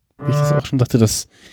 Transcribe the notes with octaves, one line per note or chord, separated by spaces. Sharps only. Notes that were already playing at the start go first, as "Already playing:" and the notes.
D3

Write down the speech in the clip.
wie ich das auch schon dachte, dass